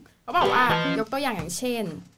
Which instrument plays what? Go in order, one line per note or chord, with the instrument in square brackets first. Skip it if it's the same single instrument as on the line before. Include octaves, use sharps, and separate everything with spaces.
[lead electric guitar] F3 B3 [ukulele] G4 B4
[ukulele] A#4
[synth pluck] E3 [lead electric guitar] F3 [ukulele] B4 D#5 A5
[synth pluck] C#4